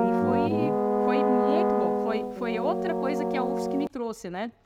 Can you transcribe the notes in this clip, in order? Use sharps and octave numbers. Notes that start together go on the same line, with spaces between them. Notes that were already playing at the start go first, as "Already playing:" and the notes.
Already playing: F#3 A#3
G#3 B3
F#3 A#3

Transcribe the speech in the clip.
E foi... Uhum foi muito bom. Foi, foi outra coisa que a UFSC me trouxe, né?